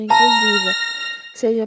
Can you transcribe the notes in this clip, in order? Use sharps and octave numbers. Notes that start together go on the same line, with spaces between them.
A5 A#5 F6 A#6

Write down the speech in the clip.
inclusiva, seja